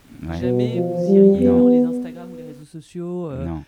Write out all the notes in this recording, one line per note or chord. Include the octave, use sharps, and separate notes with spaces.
B2
F3
G3
B3